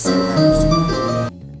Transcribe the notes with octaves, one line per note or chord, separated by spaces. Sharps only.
F#2 C4 E5
D#3 D#4
E1
E3 D6
A#2 C4 G4
D#5